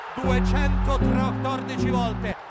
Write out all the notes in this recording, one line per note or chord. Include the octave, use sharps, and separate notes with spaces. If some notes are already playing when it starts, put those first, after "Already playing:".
G1 F#2 F#3
A2 G3 C4
A1 A2 F#3 B3